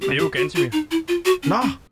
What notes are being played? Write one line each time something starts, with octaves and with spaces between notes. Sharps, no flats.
G4
G4
F#4
F4
D#4
E4
F4
F#4
C#4
C#4